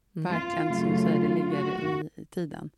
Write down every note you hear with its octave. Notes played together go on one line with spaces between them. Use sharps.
F4
F#2 C#3 F#3 A3 F4
F#4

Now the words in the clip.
Mm. Verkligen, som du säger, det ligger i, i tiden.